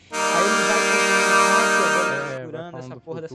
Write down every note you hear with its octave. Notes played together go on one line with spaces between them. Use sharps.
G3 A#3 D#4